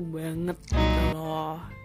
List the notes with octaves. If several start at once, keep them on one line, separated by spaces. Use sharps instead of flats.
C2 A#2 F#3 D#4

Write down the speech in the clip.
banget gitu loh.